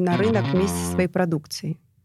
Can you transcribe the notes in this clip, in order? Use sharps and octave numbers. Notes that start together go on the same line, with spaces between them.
B2
G2
A#2
C#3
F2